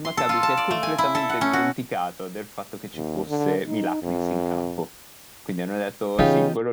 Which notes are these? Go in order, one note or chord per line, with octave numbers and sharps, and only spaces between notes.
C6
A4
F4
A5
D5
A3
G#5
E4
A4
F#5
C#4
F#4
D#2
D3
D#4
F2
C#3 E3 B3 D#4 F4 G4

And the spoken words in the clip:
Maccabi si è completamente dimenticato del fatto che ci fosse Milaknis in campo. Quindi hanno detto sì, quello